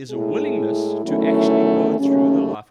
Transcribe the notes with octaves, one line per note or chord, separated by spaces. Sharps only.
A2 G#3 E4 G#4
E2 D#3 F#3 A3 C#4 E4
D#2 C#3 F#3 A3 C#4